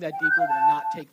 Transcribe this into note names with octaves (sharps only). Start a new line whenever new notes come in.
G5
F#6
G6
F5
A5